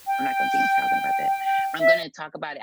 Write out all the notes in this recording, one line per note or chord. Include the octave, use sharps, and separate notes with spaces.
G5
G5
E5